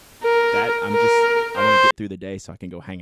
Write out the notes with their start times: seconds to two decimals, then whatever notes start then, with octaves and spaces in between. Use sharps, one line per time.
0.24 A#4
0.92 A#4
1.58 C5